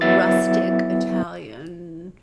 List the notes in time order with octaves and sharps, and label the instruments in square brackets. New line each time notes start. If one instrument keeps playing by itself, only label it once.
[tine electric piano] F#3 B3 E4 E5 A6